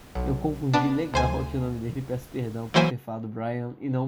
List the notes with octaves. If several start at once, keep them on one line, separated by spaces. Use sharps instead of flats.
B1
B3 D4
D2 C5 G#5
E3 F#3 A#3 C5 E5 G#5